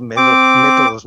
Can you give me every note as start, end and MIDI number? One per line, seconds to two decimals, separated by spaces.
0.17 0.86 60
0.17 0.88 86